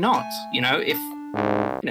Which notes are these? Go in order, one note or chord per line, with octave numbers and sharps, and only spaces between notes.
A3 G#5
D4
C2 G#2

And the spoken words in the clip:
not? You know, if you